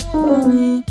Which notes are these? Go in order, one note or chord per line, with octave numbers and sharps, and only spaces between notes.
D#4
D4
C#4
C4
B3